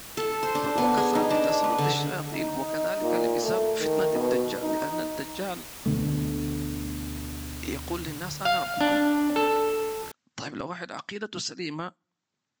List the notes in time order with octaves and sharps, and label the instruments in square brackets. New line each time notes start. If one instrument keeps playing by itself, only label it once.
[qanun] A4
C5
D4
B3
G#4
D#4
D4
B4
D3
[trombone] D#4
A#2
A3
D#3
B2
D#4
[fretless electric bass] D2 B2 D3 A3
[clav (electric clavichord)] F5
D4
A4